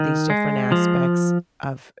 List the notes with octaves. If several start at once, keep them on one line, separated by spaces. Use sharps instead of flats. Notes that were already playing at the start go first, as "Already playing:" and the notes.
Already playing: D#3
G#3
F3